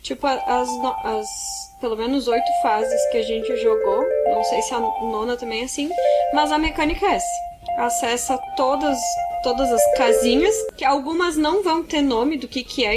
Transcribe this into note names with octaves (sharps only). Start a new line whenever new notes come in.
A5
G5
A5
A5
G5
G5
G5
F5
G5
F5
C5
D5
A4
C5
A4
C5
A4
C5
D5
F5
A5
G5
A5
G5
A5
G5
F5
C5
D5
F5
G5
G5
F5
F5
G5
G5
A5
G5
F5
F5
F5
F5
G5
F5
D5
C5
A4